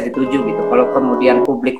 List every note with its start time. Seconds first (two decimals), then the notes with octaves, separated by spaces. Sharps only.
0.14 C5
0.26 G#3
0.42 E3
0.62 D4
0.77 B5
0.93 F#4
1.14 F#4
1.27 C#3